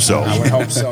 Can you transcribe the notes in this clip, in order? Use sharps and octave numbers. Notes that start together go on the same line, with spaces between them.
G#2 F5
D#5
D#3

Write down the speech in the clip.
so. I would hope so.